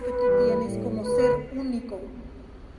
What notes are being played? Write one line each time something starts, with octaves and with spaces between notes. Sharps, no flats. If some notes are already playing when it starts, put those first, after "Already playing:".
Already playing: B4
G2 E3 G3
A2 G3
D2 D3 A3 B4